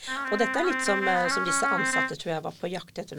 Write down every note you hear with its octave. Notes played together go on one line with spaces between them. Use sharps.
C4
C#4
C4
C4
B3
C#4
C4
C4
C4
B3
C4
C#4
C#4
C#4
C4
C4